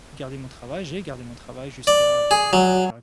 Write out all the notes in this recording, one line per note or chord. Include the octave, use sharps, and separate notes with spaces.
D5
G#4
F#3